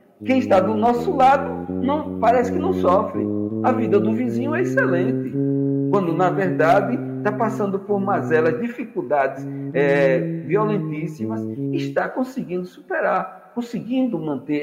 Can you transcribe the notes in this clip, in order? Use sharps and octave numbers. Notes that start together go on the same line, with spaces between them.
G#2
E2
F2
F#2
F#2
F#2
G#2
A2
A#2
C3
C#3
D3
C#3
C3
B2
C#3
E3
D#3
A2
C#3